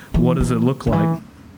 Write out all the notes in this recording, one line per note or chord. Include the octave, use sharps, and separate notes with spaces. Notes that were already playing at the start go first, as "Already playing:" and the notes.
E3
E3
D3
E3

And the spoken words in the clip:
What does it look like?